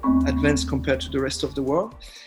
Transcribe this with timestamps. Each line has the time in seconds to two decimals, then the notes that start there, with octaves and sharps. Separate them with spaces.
0.03 D#2 A3 B3 C4 C#6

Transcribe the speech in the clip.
advanced compared to the rest of the world,